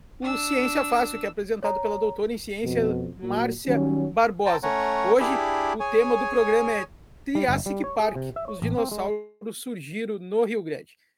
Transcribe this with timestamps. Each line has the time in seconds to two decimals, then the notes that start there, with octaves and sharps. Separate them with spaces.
0.23 D4 E6
1.63 C#5 A#5
2.63 F2 B2
3.20 A#2 F#3
3.66 D#3 F#3 G3 C#4
4.46 C5 G5 A5 A#5
4.63 A3 C#4 C#5 F#5 A#5
5.20 D4 E4 G4 G#4 B5
5.80 G#4 C#5 G#5
7.35 G3
7.48 G1
7.66 G3
7.84 C#5
8.00 G#4
8.15 C3
8.36 E5
8.48 C#5
8.62 A1
8.78 C4
8.91 G#3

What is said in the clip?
o Ciência Fácil, que é apresentado pela doutora em ciência Márcia Barbosa. Hoje, o tema do programa é Triassic Park, os dinossauros surgiram no Rio Grande.